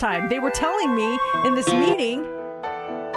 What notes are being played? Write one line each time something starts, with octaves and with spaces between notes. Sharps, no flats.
G4 F5
B4 A5
C5 C#6
F3 F5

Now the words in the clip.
time. They were telling me in this meeting